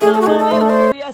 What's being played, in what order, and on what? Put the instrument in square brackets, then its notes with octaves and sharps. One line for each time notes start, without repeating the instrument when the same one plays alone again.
[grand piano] A3 [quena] G#4
[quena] A4
F#4
[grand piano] D#4 A4 [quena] G#4
[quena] A4
[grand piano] A3 [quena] C5
[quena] A4
C5